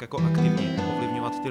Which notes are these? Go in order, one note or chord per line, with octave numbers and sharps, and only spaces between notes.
E3 G3
G3 B3
C4 E4
B3 D4